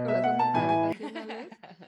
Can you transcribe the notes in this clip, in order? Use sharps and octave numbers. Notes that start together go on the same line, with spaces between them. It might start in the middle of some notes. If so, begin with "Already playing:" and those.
Already playing: B2
E5
F#5
A5
A2 E3 G#5
G#5